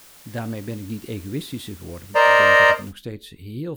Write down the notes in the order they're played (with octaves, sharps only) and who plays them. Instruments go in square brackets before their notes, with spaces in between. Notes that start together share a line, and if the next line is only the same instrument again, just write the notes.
[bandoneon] A#4 C5 D5 D#5 A#5